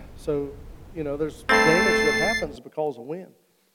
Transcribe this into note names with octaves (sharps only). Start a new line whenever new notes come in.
G2 A3 C4 A4 A6 C7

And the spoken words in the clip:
so, you know, there's damage that happens because of wind.